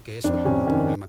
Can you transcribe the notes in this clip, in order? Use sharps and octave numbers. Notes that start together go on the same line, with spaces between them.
F2 D4
C3 C#4
D#3 C#4